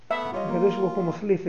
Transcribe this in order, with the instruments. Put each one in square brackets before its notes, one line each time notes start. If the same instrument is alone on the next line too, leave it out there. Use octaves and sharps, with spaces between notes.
[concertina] A3 B3 F#5 [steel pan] E5
[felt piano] G3 C#5 D#5 [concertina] F4
[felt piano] A#3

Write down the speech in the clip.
הקדוש ברוך הוא מחליף